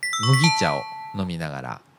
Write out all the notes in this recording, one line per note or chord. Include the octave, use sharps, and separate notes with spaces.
B6
E6
C#6
B6
A5